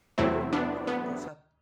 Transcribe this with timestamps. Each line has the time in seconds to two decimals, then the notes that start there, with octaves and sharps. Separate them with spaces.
0.18 E2 C3 F#3 A3 C4 E4
0.53 B3 D4
0.87 B3